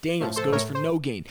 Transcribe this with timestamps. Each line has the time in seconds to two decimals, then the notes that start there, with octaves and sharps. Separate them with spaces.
0.20 A2 F3 A3
0.36 A4 C5
0.52 A2 A3 A#4 C#5
0.75 C5